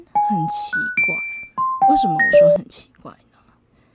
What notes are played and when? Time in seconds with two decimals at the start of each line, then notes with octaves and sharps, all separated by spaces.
0.15 G#5
0.73 F#6
0.97 D7
1.58 C6
1.82 G5
2.19 A#6
2.33 D5